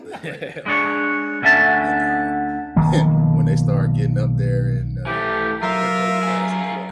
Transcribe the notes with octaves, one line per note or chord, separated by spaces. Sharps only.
G#3 D4 C#5
D2 D3 C#4 E5 A5
B1 D#3 F3 A#3
E3 A3 G4
F#3 F4 A#4 E5
F4 G#4